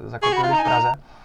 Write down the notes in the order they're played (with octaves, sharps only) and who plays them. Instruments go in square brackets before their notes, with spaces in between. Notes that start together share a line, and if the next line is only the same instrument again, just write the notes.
[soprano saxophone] G#4 [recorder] C#6
[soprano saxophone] F#4
[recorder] B5
[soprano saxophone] F4
[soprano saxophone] D#4 [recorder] A#5
[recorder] G#5
[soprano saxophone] D#4 [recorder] A#5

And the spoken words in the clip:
zakotvili v Praze.